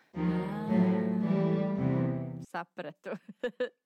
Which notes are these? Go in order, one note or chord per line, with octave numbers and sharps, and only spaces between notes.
D#2 D#3 F3
A2 F3 F#3
A2 E3 G3
E2 C3 E3